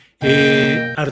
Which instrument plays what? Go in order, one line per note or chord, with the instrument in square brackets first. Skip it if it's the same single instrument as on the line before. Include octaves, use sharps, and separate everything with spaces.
[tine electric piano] F#2 B2 [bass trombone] A#3 [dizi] D#5 [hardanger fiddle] G5